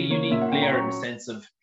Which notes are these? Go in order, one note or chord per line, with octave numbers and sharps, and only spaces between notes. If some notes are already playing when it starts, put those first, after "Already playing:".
Already playing: C#3
A#3 C#5
A#2 E5
F#5
C#4 G5
A#5
F#3 C#6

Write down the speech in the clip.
unique player in the sense of